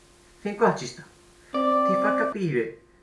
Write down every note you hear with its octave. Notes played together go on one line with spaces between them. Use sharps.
C4 D5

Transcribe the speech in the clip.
fin qua ci sta, ti fa capire